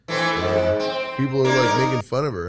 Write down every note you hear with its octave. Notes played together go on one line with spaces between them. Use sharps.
E3 A3 C4
G#2
C4
A#3 D4 A#4
D#4 A#4